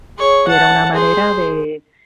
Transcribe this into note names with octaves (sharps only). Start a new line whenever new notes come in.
G#4 C#5
F#5 A5
G#4 C5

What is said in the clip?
Y era una manera de,